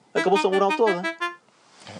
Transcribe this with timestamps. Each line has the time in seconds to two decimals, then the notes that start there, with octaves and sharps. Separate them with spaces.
0.17 E4
0.35 D#4
0.52 D4
0.70 D#4
0.87 E4
1.04 E4
1.21 F4